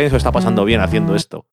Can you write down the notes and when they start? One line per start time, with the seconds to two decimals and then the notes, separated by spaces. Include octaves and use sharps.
0.13 C#2
0.36 F#3
0.71 E2
0.92 E3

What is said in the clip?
alguien se lo está pasando bien haciendo esto.